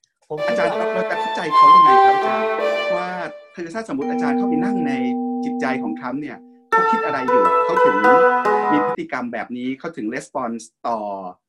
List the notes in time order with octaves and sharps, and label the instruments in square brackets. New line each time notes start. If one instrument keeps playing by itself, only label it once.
[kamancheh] D5
A3
A5
C6
G4
A3
D5
[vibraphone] B3 A#4 G5
[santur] A4
B4
E5
B4
B3
G#3